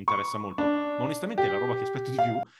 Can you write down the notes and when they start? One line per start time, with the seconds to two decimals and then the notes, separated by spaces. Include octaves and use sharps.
0.08 C#6
0.58 D4
1.38 G4
2.19 F5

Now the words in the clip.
interessa molto, ma onestamente è la roba che aspetto di più.